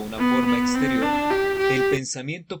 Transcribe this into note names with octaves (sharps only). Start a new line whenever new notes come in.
B3
B3
C4
D4
G4
G4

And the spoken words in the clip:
una forma exterior, el pensamiento